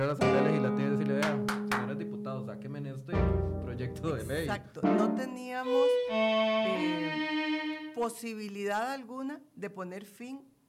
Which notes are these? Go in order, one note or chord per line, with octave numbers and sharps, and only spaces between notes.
G#3 B3 G4
B1 F2 D#3 G3
F#3 G3 A3 D4 D#4 F4
B4
A3
D#4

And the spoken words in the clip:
a la Asamblea Legislativa y decirle, vean, señores diputados, sáquenme en este proyecto de ley. Exacto, no teníamos eh, posibilidad alguna de poner fin